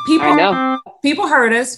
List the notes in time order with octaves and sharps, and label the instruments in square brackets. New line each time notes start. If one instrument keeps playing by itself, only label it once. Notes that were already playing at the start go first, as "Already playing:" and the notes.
Already playing: [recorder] D6
[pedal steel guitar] D4
C4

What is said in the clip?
People I know. People hurt us.